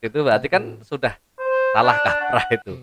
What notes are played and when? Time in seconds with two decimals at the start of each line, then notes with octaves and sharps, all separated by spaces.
1.39 C5
1.83 D4
2.21 F#5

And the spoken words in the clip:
itu berarti kan Aduh. sudah salah kaprah itu,